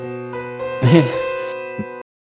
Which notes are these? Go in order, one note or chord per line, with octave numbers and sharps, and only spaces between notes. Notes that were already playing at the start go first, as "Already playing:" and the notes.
Already playing: B2 C5
B4
C5
B4
C5